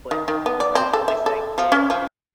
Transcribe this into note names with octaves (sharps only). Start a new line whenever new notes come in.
D#3
D#3
B3
D5
C4
A4
E5
A4
F3
C#4
F3